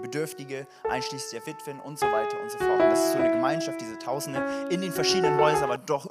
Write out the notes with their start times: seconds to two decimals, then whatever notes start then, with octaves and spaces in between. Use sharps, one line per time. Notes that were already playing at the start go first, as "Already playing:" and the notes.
Already playing: F#4
0.85 A4
2.02 G#4
2.60 F#4
2.80 E4
3.19 E4
4.36 C#4
4.95 F#4
5.10 F#4
5.24 A4
5.39 A4
5.54 G#4